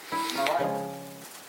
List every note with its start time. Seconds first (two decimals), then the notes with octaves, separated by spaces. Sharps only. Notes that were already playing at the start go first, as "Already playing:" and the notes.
0.12 E4
0.35 F4
0.59 C#3 F3 G#3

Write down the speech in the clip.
Am I right?